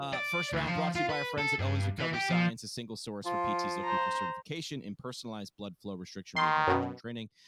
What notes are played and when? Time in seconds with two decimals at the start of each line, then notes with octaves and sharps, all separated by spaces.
0.13 D5
0.53 D2
0.67 F3
0.95 F4
1.09 B4
1.38 A4
1.59 G2
2.00 E3
2.14 G4
2.31 F3
3.25 F3 F4
3.84 C5 A#5
6.36 D#3 C6
6.67 F#2 B2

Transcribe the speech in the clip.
Uh, first round brought to you by our friends at Owens Recovery Science, a single source for PTs looking for certification in personalized blood flow restriction rehabilitation training.